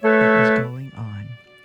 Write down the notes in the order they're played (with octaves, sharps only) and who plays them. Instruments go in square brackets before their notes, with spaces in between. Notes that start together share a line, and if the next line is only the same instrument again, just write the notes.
[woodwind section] A3 A4 B4 C#5